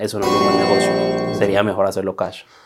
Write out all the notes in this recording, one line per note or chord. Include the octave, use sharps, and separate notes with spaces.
A#1 G3 C4 F#4 B4 C#6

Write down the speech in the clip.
Eso no es un buen negocio. Sería mejor hacerlo cash.